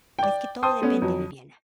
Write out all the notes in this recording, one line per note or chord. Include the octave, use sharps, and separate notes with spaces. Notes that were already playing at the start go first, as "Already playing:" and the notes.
D5 G5
C5 G5 A5 C6 D#6
A3 B3 C#4
F2 F#3